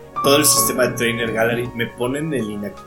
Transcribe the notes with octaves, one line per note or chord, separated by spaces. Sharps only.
D6
B2 C#5 C#6
F#3 A3 C#4 C#5 C#6
B2
F#3 A3 C#4
B2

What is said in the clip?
Todo el sistema de Trainer Gallery, me ponen el